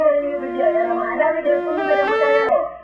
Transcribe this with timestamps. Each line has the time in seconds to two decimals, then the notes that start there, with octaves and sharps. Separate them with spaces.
0.25 F4
1.47 F4
1.77 G4
2.08 A4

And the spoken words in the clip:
പറയുന്നില്ല കാരണം ആരാണ് കേൾക്കുന്നത് നമുക്കറിയാമോ?